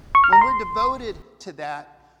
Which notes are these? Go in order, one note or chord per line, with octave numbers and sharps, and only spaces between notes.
C#6
F6
A#5
C6